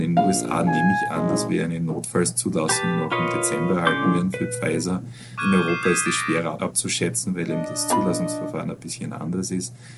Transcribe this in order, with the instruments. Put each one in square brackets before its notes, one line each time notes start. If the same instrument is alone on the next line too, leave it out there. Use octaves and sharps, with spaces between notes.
[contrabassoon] A#1 [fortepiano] F5
[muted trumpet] G#5
[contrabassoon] G#1 [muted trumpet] G#3
[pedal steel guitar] G4 B4 A5
F4 A#4 B4 C#5 D#5
D3 C#4 C6 D6 G6
B4
[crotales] C#6 D6 F6 F#6 G#6 D#7
G6
C7 E7
D#6 G6 G#6 B6 D#7 E7
D6 A6 D7
A#6
[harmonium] D4 D#5
[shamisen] B3 F4 B5